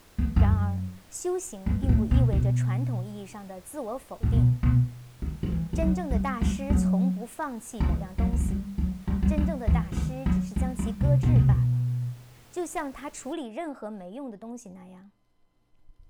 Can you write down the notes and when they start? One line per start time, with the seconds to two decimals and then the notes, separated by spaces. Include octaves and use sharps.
0.18 E2
0.36 G2
0.47 F#2
1.66 G2
1.83 G2
1.89 A2
2.11 B2
2.33 B2
4.23 A2
4.33 B2
4.63 B2
5.22 D#3
5.43 F#3
5.52 E3
5.73 G3
5.82 F#3
6.11 G3
6.41 G3
6.70 F#3
7.80 D#3
7.89 E3
8.18 F#3
8.33 E3
8.40 F#3
8.48 G3
8.78 F#3
9.07 G3
9.23 G3
9.38 F#3
9.67 E3
9.92 E3
9.96 D#3
10.26 F#3
10.56 F#3
10.79 G3
11.01 C3
11.23 B2
11.36 C3
11.48 B2